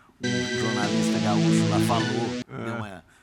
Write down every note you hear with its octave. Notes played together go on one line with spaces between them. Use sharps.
B2 G6 B6
A2 E3
A2 E3
B2 F#6 A6